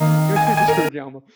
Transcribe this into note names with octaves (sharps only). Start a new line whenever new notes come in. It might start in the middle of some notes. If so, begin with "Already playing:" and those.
Already playing: D#3 A#3 D#5 F5
G#5
G#5
G#5
A#4